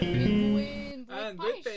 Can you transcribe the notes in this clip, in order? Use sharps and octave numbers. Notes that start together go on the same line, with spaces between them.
F3
B2
G#3